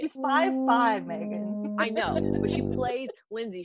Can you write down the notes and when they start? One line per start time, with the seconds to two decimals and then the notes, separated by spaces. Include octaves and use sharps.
0.17 C4
1.09 G#3
2.05 G1